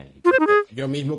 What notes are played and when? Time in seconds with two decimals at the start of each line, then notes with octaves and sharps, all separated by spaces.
0.25 F4
0.32 C5
0.40 D#4
0.47 G#4